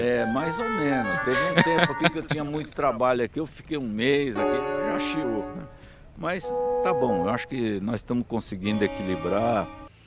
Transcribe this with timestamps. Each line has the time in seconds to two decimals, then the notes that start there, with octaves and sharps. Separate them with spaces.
0.17 G5
0.38 A#4
0.60 A4
0.91 G5
1.04 C#5
1.17 D4
1.34 C#5
1.59 A#5
1.82 D4
4.35 D4 F#4 G#4 C#5
6.43 B3 G#5
8.65 G2 C#4 D#4 D6